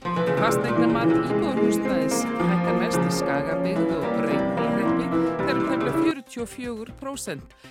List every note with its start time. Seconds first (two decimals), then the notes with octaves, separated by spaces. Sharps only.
0.05 F3
0.16 E3
0.27 C#3
0.37 C3
0.48 A#2 G#3
0.68 A#2
0.76 E3
0.90 C#3
1.03 E3
1.10 C3
1.30 G#3
1.57 G#3
1.85 C4
2.11 A#3
2.40 F3
2.67 A#3
2.93 C#3 F3
3.22 C#4
3.49 C#4
3.76 E3 E4
4.03 G3 A#3
4.30 C3 G3
4.57 G3 A#3
4.85 F3 E4
5.12 E3 E4
5.39 C3 G3
5.60 C3
5.67 E4
5.80 C#3
5.94 E4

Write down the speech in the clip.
Fasteigna mat íbúðarhúsnaðis hækkar mest í Skagabigð og Reykjólreppi þær um tæmlega 44%